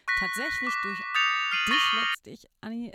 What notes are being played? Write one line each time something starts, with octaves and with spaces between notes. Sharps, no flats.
C#6 F#6 A#6 B6
D6
D#6 G6 A6 C#7 F7
F6 C7 D#7 F#7
C#6 A6 A#6 D#7 F#7 G7